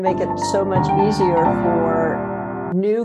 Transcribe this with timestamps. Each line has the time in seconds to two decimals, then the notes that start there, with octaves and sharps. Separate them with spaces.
0.06 G1 G2 F3 A5
0.30 A5
0.42 A#5
0.75 D#2 D3 G3 A#5
0.89 G5
0.99 A5
1.21 A#5
1.37 A#5
1.45 C2 A#2 G3 A5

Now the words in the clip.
make it so much easier for new